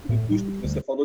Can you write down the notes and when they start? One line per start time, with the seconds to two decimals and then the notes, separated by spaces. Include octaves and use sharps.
0.09 A2
0.31 G3
0.64 D2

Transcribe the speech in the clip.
do, custo que você falou